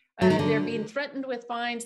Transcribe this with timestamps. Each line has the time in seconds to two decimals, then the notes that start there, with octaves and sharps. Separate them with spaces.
0.22 F#3
0.30 D#3
0.39 D3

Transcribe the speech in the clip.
Uh, they're being threatened with fines.